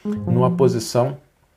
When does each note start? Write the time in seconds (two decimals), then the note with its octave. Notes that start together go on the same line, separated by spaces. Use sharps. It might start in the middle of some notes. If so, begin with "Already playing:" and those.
0.05 G#3
0.16 G#2
0.27 F3